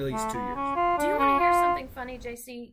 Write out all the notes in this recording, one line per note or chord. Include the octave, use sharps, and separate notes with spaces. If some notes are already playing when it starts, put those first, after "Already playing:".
A3
B3
C#4
F4
D4
C#4
F4